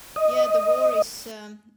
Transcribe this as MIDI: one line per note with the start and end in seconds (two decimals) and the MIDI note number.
0.16 1.02 75